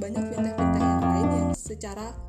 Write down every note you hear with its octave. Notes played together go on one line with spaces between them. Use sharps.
A3
A3
F2
F2
F2
D4